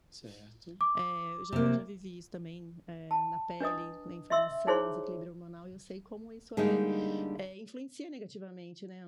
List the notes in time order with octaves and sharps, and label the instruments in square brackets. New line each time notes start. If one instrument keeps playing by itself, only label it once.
[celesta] D6
[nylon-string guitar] C3 A#3
[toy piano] A5
D4 B4 D#5 D#6
D#5 E5 C6 E6
D#4 E4 G#4 C5 C#5 C6
[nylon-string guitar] D3 G3 G#3 A#3 D#4